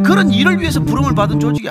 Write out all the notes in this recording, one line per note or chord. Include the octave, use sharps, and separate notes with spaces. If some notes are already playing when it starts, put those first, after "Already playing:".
Already playing: G3
D3
G#2
F2
D3
D#3
C3
D3
F2 D3
D#3
C3
D#3
D3